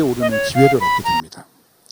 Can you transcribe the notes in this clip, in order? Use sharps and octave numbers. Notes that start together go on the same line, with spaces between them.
D#5
C#5
F5
B5
A#5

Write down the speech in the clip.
오르는 기회를 얻게 됩니다.